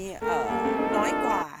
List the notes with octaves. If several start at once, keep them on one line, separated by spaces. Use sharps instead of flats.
A3 A#4
G3 A#3 A4
A3 C4
C4 D#4
D4 F4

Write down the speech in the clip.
เอ่อน้อยกว่า